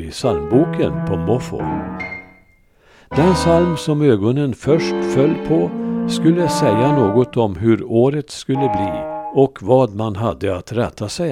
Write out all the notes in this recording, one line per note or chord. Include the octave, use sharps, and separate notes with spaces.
G#4
E3
E3
D#2
F#2
C7
D#2 C4 D4 D#4 B4
G3 C#4 F4 A4
F3 A#3
D#3 D4
D#3 G#5